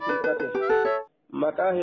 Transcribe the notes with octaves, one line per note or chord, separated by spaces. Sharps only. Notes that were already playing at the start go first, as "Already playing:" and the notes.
Already playing: D5 B5
B4
B4
B4
G4
E5
A4 F#5
C#5 E5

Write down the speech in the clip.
في الفتح. مكاه